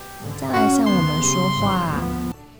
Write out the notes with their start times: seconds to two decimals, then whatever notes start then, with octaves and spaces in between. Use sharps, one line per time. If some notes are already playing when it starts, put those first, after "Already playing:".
0.19 G#2 D3
0.53 C#4 F#4
0.87 D2 B3 C6
1.17 C#3 G3
1.54 G#1 G#2 F#3
1.89 D2 F3 B3